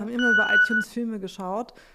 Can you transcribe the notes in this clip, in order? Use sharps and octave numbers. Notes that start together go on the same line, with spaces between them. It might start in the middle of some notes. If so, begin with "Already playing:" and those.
F#6